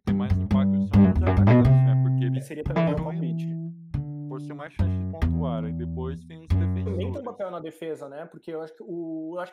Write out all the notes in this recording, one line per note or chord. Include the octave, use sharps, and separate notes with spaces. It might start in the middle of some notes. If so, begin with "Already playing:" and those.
G2
F#2
G2
G2
F#2
E2
F#2
G2
A2
B2
C3
D3
E3
D3
E3
D3
F#2
E2
F#2